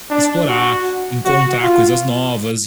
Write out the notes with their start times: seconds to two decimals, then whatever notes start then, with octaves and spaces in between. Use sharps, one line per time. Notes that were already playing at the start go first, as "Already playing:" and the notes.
0.10 D4
0.48 F#4
1.25 F#4
1.63 F4